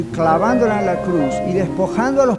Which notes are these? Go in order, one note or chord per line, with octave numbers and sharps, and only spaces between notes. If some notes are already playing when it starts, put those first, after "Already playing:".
Already playing: A#2
C2
C5
G3 C#5
C2 D#5
C3 F5
C#5
C#2 D#5
C5
G3
C5
D#5
C#2 F5
D#5
C#3
F4
D#2 C#4
D#4
G3
F4
D#2 G4
D#3